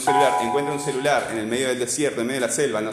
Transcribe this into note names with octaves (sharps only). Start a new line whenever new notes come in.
F#5 G#5 B5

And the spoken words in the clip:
celular encuentra un celular en el medio del desierto, en medio de la selva, no